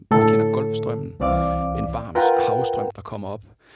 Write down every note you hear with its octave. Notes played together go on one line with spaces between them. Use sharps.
A2 D3 A4
C2 E3 C4 D5 F5 D6
F4 A#4 B4 F#5 G5